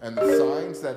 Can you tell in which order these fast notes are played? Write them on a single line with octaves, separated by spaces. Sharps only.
D#5 G4 D4 C#5 A#4